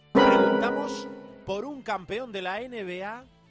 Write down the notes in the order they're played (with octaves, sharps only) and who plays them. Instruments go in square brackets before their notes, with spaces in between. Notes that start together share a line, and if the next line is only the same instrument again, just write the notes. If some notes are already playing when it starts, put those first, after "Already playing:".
[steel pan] G#3 C4 C#4 A#4 B4 B5